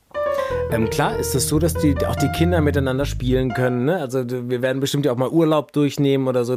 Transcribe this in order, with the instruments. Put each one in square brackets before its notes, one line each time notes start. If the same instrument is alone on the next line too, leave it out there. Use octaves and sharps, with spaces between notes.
[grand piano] D5
C#5
C5
[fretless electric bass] E1 [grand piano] B4
[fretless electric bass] D#3 [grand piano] A4
[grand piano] A#4
[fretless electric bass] D#3
[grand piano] A4
[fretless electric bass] E1 [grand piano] A#4
[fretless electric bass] D#3
E1
[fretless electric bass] F2 [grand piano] B4
[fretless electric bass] F2 [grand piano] D5
[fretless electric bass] D#3 [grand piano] F5
[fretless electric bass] F2
C3
D#3
G#1
G#1
[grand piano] F5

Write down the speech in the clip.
Ähm, klar ist das so, dass die auch die Kinder miteinander spielen können. Ne? Also wir werden bestimmt ja auch mal Urlaub durchnehmen oder so.